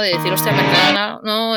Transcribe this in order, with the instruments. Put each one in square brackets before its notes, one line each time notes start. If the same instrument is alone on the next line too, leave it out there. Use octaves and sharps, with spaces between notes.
[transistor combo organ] D#3 A#3
[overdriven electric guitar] C#3 G3
[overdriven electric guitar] D4 C#5 [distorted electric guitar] D5 F#5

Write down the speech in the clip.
De decir, hostia, Mercadona, ¿no?